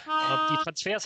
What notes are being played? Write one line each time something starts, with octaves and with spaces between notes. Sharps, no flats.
D#4